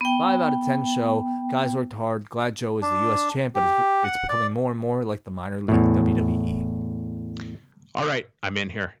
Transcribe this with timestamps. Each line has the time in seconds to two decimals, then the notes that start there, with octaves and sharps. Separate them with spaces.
0.01 B3 G5
2.82 D4
3.55 G4
4.04 F#5
4.29 D5
5.68 E2 A2